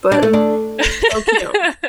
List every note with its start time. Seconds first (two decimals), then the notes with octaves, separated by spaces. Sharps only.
0.12 D4
0.23 A3
0.34 D4